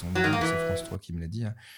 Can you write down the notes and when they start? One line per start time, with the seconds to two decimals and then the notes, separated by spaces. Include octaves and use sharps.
0.15 F#3
0.24 D#3
0.33 A#3
0.41 E3